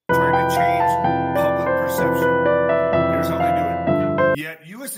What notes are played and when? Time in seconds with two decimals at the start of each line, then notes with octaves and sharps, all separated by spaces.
0.09 F2 C3 E3 B4
0.33 G5
0.57 F5
0.80 A5
1.04 F2 C3 E3 G5
1.35 D5
1.66 C5
1.98 F2 C3 E3 B4
2.22 B4
2.46 D5
2.69 E5
2.93 F2 C3 E3 E5
3.40 F5
3.87 G2 D3 F3 E5
4.18 C5